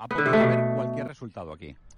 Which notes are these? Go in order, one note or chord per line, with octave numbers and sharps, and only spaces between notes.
B3
D3
C3
A3
B2